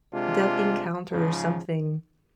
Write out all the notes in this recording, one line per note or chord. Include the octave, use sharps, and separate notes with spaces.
C3 G#3 D4 F4
G#2 C#3 F3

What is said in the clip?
They'll encounter something